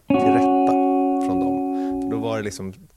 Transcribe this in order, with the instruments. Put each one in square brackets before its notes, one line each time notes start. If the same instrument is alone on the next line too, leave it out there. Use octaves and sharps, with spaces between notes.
[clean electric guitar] C#4 F#4